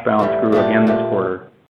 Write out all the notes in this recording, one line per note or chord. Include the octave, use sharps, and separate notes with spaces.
A2 E3 G3
A#2 A3 D4 G4
A#2 A3 D4 G4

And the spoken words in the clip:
balance grew again this quarter,